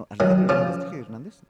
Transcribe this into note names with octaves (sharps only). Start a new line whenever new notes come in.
D#3 F#3
C#3 F3